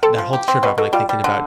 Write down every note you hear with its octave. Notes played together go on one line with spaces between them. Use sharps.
C4 A4
F3
G4
C4
B2 B4
B2 A4
G3 F4
G3
D3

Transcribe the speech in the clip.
that whole trip I'm like thinking about